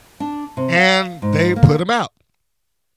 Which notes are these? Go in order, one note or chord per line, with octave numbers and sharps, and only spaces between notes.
D4
C3
F5
G#2
A#3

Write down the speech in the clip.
And they put him out.